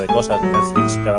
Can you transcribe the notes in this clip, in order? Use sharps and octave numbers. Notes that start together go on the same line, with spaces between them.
A3 G#5
A5
F#3
C#6
A2 D#6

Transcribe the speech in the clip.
de cosas de Netflix que ahora